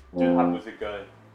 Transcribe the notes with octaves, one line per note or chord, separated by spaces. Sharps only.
F2 F3 C4